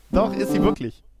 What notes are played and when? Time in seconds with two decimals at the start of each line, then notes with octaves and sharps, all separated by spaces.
0.13 C3 G3
0.37 C4
0.49 D3
0.60 G3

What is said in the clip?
Doch, ist sie wirklich.